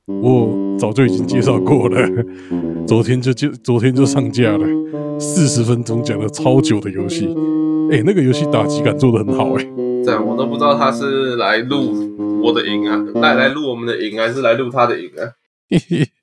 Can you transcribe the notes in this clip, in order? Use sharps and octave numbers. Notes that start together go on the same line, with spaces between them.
G2
G#2
G2
F#2
F2
G2
F#2
F2
E2
E2
A2
C#3
D#3
D3
D3
D#3
F3
E3
E3
D#3
D3
C3
B2
G#2
A2
A#2
G#2
G#2
G#2
A#2